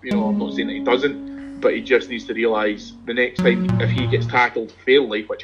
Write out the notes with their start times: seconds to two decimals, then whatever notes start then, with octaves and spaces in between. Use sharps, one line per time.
0.11 G#3
0.41 C#4
2.50 A#3
3.39 F#3
3.69 A#2
3.98 A#2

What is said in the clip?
You know. I'm not saying that he doesn't, but he just needs to realise the next time if he gets tackled fairly, which